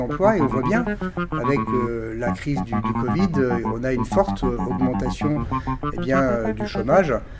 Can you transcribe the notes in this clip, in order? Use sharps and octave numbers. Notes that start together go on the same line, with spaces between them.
D3
C3
A#2
A2
B2
F3
G#3
F#3
F3
D#3
B2
A2
A2
F#2
F#2
G#2
A2
A#2
G#2
G2
G2
F#2
A2
A2
G#2
G2
F#2
F#2
F#2
F#2
G2
F#2
G#2
A#2
C3
C3
D3
F3
F#3
G#3
A3
G#3
G3
G#3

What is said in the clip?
emploi et on voit bien, avec euh, la crise du, Covid, euh, on a une forte augmentation eh bien, du chômage